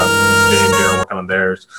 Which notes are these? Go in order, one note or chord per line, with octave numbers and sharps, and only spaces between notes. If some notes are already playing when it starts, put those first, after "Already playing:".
Already playing: G2 E3 G#3 A#4
C#5